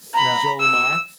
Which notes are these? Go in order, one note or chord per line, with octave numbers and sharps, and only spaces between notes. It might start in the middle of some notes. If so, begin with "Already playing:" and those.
A#5 B5
E6